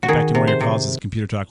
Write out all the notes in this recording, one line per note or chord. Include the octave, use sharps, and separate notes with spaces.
F#4
D#3 G#4
C3
C5
C3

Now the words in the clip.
Get back to more of your calls. as a Computer Talk.